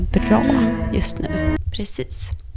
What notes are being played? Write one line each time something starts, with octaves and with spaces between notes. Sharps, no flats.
A2 E3 B3
E2 D#4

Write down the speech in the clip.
bra Mm. just nu. precis.